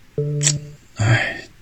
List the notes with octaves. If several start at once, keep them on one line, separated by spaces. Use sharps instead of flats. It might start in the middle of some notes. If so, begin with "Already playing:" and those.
D3